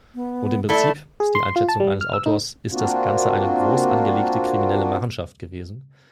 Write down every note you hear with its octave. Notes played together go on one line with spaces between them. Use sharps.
B3
A3 E4 D5
G#4
C6
F4
A5
G3
F6
E6
D#4
A#3 C4 D4 F4 F#4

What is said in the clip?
Und im Prinzip ist die Einschätzung eines Autors, ist das Ganze eine groß angelegte kriminelle Machenschafft gewesen,